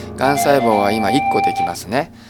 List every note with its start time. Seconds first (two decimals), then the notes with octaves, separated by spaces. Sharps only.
0.24 G5
0.35 F5
0.47 D5
0.59 F5
0.70 G5
1.56 G5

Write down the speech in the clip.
がん細胞は今1個できますね。